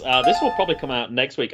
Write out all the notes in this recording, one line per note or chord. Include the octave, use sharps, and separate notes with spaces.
D#6
F5
A5